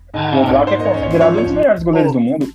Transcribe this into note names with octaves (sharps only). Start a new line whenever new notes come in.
G#2 D#5
D#5
G#2
C#5
G#2 C5
D#5
C#5
C#4
C#5
F3 C#5
C#5
F3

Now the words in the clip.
Ah, O Oblak é considerado um dos melhores goleiros do mundo.